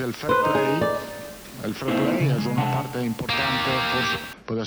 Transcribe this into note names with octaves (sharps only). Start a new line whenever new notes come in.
B4 C5
D#4
G#4
D5
A3 B3 D#4 E4 C5
C#3
G#3
C3 D4 F#5
A#3 G4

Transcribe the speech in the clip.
el fair play. El fair play es una parte importante, puede